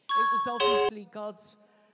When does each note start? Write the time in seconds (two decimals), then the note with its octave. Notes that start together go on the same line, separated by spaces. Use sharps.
0.09 C#6 G#6
0.60 G#4 C#5 F#5 C6 E7